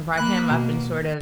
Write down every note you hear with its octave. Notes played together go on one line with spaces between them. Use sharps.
A#3 B5 F#6
B2